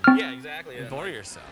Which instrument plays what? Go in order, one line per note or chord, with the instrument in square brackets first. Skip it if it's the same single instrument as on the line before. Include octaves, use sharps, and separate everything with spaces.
[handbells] C4 F6